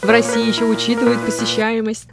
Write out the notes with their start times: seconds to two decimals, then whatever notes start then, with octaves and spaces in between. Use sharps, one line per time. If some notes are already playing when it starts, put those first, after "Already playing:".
0.03 B4
0.09 A#2 C#5
0.25 A#3 B4
0.33 A#4
0.41 A#2
0.58 E4
0.74 A#2
0.90 A#3
0.97 A#4
1.06 A#2 B4
1.22 E4
1.39 A#2